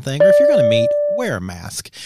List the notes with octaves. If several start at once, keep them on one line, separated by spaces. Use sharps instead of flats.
D5